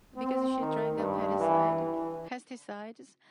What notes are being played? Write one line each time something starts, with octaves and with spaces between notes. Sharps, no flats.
C4
D#3
G2
E3
E3